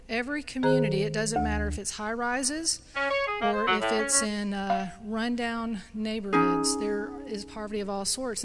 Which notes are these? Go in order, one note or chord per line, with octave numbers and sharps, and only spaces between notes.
D#3 G#4 C5 A#5 F#6
D2
C#4
C#5
G#4
A#3
C5
F#3
A2
C#4
C#4
F5
C#4 D#4 G#4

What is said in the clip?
Every community, it doesn't matter if it's high rises or if it's in uh, rundown neighborhoods, there is poverty of all sorts.